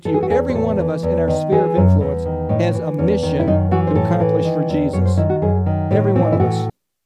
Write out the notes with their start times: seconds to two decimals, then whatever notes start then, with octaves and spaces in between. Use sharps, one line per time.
0.05 E3 A4
0.14 G#4
0.23 F#4
0.30 E2 G#4
0.50 C5
0.55 A2 A4
0.79 E3
1.03 E2
1.28 D#3
1.52 E3 G#4
1.77 F#2
2.01 E2
2.25 D#3
2.49 A2 D#4
2.74 E3
2.98 E2 C#4
3.23 D#3
3.40 E4
3.47 F#2 D#4
3.71 E3 F#4
3.87 C5
3.95 A2 A4
4.20 E3
4.45 D#3
4.69 E2
4.93 F#2 C#5
5.06 C5
5.17 D#3 E4
5.30 F#4
5.42 F#2 G#4
5.66 D#3
5.91 A2 A3
6.15 E3 C4
6.25 D#4
6.32 E4
6.40 A2 F#4